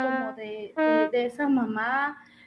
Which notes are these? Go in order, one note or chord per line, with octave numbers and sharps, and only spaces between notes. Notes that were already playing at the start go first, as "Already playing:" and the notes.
Already playing: C4
D#4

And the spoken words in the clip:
Como de, de, de esa mamá